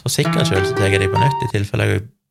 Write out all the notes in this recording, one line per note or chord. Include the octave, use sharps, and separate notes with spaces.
E3
G4
G4
A#5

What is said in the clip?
For sikkerhets skyld så tar jeg de på nytt, i tilfelle jeg